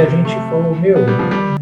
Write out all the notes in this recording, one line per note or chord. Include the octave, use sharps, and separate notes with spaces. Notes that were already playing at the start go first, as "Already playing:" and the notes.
Already playing: C3
A3
B3
G3
F3
G3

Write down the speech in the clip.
a gente falou, meu, a